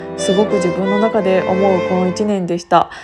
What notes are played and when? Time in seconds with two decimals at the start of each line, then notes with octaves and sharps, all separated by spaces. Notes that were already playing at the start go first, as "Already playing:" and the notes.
Already playing: F2 E3 G3
0.18 D5
0.51 C5
0.83 B4
1.17 G2 D3 A3 C5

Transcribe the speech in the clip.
すごく自分の中で思うこの1年でした。